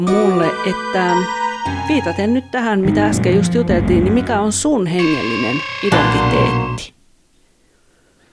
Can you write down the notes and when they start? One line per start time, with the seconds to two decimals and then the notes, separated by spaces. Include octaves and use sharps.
0.07 B3 F#4 D#5 D6
0.43 A3 B4 G6
1.09 A#5
1.65 F#2 C3 G#5
2.85 G#2 D#3
3.11 F#2 A#2 F#3
3.29 F3
3.69 G#1 D2 G2 A#3
4.03 F#2
5.00 C5 C#5
5.92 B1 A#2 F#3 A#3 D4 B4 C6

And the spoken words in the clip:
mulle, että viitaten nyt tähän, mitä äsken just juteltiin, niin mikä on sun hengellinen identiteetti?